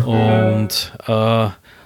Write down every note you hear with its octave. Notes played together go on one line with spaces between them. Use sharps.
E2
F#3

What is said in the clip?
Und